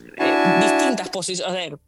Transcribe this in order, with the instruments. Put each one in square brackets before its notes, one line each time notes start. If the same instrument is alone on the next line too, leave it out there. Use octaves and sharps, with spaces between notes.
[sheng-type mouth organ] D4 E4 F#4 G#5 A5